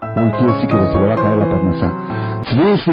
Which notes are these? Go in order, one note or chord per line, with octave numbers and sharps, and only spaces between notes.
A2 E5 E6
E5 E6
G#3
C5 C6
C#3 C#5 C#6
E3 D#5 D#6
E3 C#5 C#6
E3 C5 C6
E3
C3
F#3
A2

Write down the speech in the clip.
uy, quiere decir que se le va a caer la parnasa.